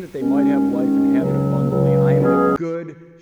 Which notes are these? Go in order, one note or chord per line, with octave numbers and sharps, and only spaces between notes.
D#2 D#3 G#3 C#4
D#2 D#3 G#3 C#4
C#2 C#3 F#3
C#2 C#3 F#3
C#2 B2 F#3 C#4 G#4